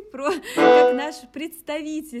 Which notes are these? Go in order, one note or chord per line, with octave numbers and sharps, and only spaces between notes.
D3 E3 B3